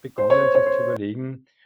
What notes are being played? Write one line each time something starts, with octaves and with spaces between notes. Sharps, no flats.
C5
C#5
C5
C#5
C5